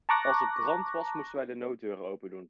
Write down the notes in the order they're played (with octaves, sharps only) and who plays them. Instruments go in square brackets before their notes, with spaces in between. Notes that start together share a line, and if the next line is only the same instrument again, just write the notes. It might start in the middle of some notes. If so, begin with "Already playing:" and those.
[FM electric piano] A5 A#5 C#6 D6 F#6 A#6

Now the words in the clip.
als er brand was, moesten wij de nooddeuren open doen.